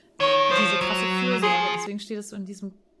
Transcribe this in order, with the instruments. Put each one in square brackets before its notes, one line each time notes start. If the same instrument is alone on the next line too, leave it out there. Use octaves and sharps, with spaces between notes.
[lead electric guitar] D#3 [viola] C#5
[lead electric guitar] F3 [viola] C5
[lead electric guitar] F#3
[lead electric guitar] F3 [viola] G#4